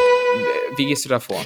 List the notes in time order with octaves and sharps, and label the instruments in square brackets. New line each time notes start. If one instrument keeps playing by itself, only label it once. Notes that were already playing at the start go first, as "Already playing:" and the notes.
Already playing: [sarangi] B4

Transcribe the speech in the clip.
wie gehst du da vor?